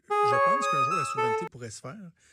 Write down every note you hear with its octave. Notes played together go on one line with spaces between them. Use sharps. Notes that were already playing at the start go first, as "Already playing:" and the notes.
G#4
C#5
D#6
E6
A4